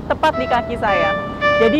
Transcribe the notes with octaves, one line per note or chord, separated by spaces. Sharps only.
E5
D5
D5